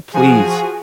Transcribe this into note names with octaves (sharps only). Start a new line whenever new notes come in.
F3 F#4 G#4 G#5